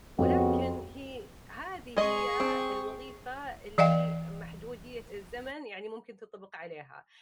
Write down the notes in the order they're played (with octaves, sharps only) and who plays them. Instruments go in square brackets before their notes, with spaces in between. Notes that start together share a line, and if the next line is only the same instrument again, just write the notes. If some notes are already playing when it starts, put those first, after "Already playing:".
[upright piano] F2 [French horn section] C#3 B3 F#4
[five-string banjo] G#3 D#5 [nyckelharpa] G#4 C#6
[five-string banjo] C4
[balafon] E3 D5 D#5 F5 G5